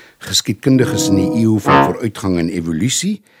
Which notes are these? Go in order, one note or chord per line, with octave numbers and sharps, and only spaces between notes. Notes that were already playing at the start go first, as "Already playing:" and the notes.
D#2 C#3 F3 B3 D#4
C#2 C#3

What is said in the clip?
geskiedkundiges in die eeu van vooruitgang en evolusie,